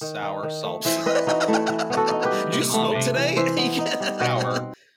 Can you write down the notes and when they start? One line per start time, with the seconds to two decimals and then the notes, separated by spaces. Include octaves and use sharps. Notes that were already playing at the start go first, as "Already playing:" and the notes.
0.01 D#3
0.22 D#4
0.43 D#3
0.64 A3
0.85 E3 C5 E5
1.06 C4 B4 D#5
1.27 E3 D#4 F#4
1.48 A3 E4
1.69 E3 E4
1.90 B3
1.97 F#4 A4
2.11 D#4
2.25 G4 B4
2.32 G3
2.52 C3
2.74 A3
2.95 C3
3.16 E3
3.37 E3 C5 E5
3.58 B3
3.79 D#4
4.00 G3
4.20 B2 D#5 F#5
4.41 C4